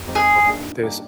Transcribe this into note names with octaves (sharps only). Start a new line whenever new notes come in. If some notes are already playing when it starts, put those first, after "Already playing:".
G#4